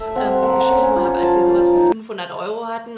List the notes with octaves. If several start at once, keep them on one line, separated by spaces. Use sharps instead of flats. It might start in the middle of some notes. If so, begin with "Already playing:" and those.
Already playing: A3 E5
C4 F#5
A#3 F#5
C#4
G#5
F4
F3 A5
A#3
D#4